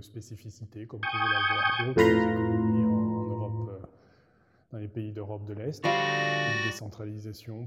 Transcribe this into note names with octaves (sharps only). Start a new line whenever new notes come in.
G5 G#5 C#6 D#6 G6
F2 A2 F4 B4 A#5 C6
D3 F3 G3 F#4 D5 F5 A#6